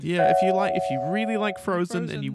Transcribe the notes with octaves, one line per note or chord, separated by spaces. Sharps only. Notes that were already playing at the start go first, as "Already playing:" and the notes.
C#5 E5 F#5